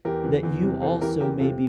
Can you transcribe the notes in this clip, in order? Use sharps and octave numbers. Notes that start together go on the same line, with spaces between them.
E2 G4 A#4
E3
E2
C3
E2 A4 C5
E3 G4 A#4
E2 G4 A#4
C3 F4 A4